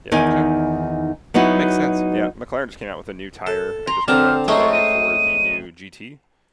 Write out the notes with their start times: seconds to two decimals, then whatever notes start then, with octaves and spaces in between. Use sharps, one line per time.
0.12 E2 D#3 D#4 G#5
1.34 F#3 B3 D#4 E4 F#4
3.47 A4
3.87 A#5 C6
4.08 D3 C4 A5 A#5 F6
4.48 G#3 A3 C#4 D#4 C5 C#6
4.73 D#7